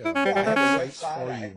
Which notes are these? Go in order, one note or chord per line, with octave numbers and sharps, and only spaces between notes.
E4
C#4
G3
G3
A3
C#4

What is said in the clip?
Uh, Yeah, I have a website.